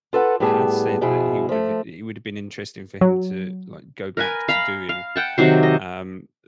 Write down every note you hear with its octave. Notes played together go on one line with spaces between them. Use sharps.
F4 A4 B4 F#5
A2 G3 B3 G4 G#4 A5
F2 B2 E4 G#4
F3 A3
F#3
A#4 B4 G#5
F5 A#5 B5
F5
F#5 G5 A5
C3 D#3 F#3 C5
D#5